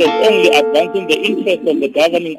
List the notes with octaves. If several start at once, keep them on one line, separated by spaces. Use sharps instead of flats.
A#3 A4